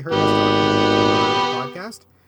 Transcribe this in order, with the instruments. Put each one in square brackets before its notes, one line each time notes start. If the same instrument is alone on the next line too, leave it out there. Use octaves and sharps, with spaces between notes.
[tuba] G#1 [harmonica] B3 G4